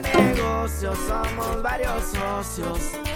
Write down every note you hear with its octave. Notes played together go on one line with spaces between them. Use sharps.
C2 F4